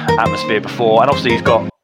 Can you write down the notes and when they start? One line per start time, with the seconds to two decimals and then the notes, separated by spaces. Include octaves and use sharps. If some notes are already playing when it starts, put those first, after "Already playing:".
Already playing: D#3 A#3 D#4
0.08 A#4
0.26 C5
0.43 C3 D#3 G#3 C#4
1.12 G#2 F3 G#3 C4 F4 C5
1.29 A#4
1.46 C#5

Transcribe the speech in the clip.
atmosphere before, and obviously he's got